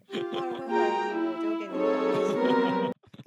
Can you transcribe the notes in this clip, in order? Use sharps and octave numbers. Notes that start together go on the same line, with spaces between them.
F4 G4
A#3 F4 F#4 G#4 G5 A#5
E4
F#3 C4 D#4 G#4 A4 C#5
F#3 G3 B3 C4 A#4